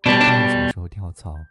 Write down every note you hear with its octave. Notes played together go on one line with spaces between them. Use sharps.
B2 G3 D4
D4